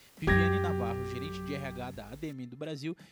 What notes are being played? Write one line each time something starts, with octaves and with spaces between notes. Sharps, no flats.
F#2 F#3 G4 G#6 A#6